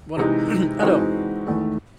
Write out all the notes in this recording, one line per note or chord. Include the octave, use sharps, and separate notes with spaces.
C3 E3 G#3 D#4
E3 G#3 C4 D#4 F#4
E2 D#3 A3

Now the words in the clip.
Voilà. alors,